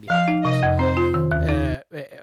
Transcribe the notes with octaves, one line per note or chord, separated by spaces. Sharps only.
F3 F5
D#4
C3 D#5
F2
C4 C5
F4
D#3
D#2
D#4